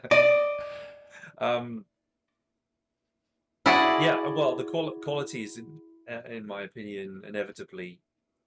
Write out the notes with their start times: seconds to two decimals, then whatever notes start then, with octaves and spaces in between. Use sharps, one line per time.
0.11 D5 D#5
3.66 E4 F#4 G#4 D5 F#5 A5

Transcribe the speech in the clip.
um, yeah, well, the qual- quality is, in, in my opinion, inevitably